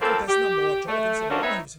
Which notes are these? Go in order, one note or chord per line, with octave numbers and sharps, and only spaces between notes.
C#3 F3 A#3 C4 A4
G4
A3
D3 F3 F#3 A#3 C#4 D4
C4 D#4 B4 C#5 E5